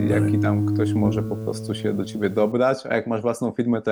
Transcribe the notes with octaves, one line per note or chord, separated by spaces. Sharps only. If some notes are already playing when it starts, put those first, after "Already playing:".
Already playing: G#2
A2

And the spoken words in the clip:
Jaki tak. tam ktoś może po prostu się do ciebie dobrać, a jak masz własną firmę, to